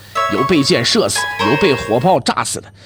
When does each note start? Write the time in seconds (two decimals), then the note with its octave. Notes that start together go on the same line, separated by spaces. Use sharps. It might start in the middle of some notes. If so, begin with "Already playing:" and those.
0.15 C#5 E5
0.38 C#6
1.15 G#5 B5
1.39 A#4 C5 C#5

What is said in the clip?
有被箭射死的，有被火炮炸死的，